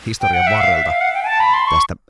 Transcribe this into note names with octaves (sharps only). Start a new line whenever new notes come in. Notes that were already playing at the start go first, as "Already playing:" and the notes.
G5
F#5
E5
F5
E5
F5
F#5
G5
G#5
A5
B5
C6
C#6